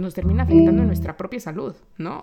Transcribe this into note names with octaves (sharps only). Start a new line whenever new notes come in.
E2
E3 G3 E4
E2